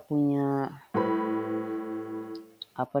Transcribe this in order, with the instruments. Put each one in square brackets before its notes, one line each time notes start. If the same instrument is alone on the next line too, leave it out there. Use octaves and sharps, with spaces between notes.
[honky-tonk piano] A2 G3 B4 C5 B5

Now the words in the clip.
punya apa